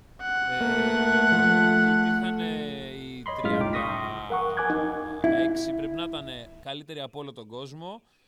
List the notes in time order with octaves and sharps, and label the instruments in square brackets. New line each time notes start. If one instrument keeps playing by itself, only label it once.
[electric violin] F#5
[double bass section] A3 [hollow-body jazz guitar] A#3
[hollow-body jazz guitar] F3
[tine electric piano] C#5 D#5 B5 C6
F#2 A2 G#3 F4 F6 B6
C2 D#4 G5 D6
C6 C#6 D#6 A#6 B6
[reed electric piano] A#4 F#5 C#6
A#4 G#5 D6 F#6 G#6
D#4
[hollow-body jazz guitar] E4